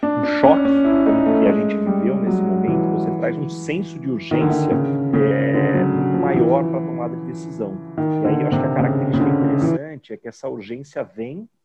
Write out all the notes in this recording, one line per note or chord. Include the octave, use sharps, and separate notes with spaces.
D4
D4
C#4
C#4
E4
D#4
A3
G#3
G3
F#3
E3
D#3
D3
D#3
C#3
C#3
D3
F#3
F3
E3
D#3
D3
C3
C#3
C#3
D3
E3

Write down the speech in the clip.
um choque, como que a gente viveu nesse momento, você traz um senso de urgência é, muito maior para a tomada de decisão. E aí eu acho que a característica interessante é que essa urgência vem